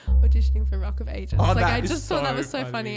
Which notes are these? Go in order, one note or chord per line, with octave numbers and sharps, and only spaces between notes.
C2
G1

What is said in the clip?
auditioning for Rock of Ages. Oh, like I is just thought that was so funny.